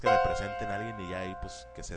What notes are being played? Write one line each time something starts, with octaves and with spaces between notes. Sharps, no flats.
C5 F5 F#5